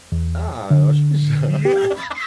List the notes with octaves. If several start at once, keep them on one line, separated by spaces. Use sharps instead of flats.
E2
D3
G4